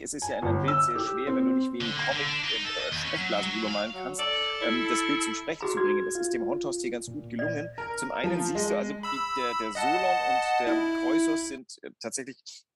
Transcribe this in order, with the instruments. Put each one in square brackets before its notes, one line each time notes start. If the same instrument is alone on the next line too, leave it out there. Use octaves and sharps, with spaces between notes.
[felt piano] G#5
G1
E6
G4
C4
[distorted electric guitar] D3
A#3
D3
D4
D#4
A4
D#5
D#2
C#4
F#3
F#3
F5
[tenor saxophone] F#3
[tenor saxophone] A4 [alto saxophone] D5
[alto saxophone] E4
[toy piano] F#4 G#4 A#5
[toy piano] F#4 [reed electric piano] G#6
[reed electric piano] F4
A#2
[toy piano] D5
[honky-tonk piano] A#4
F3
G#3
[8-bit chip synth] B5 E6
D#5 F#5 A5
E4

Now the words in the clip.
Es ist ja in einem Bild sehr schwer, wenn du nicht wie im Comic äh, Sprechblasen drüber malen kannst, ähm, das Bild zum Sprechen zu bringen. Das ist dem Hontost hier ganz gut gelungen. Zum einen siehst du also, die, der, der Solon und der Kreusos sind äh, tatsächlich